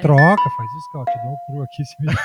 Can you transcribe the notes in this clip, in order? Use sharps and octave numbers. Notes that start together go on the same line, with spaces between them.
A6
B5
F5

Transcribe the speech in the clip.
Troca, faz isso, cara. Eu te dou um cru aqui. Se me...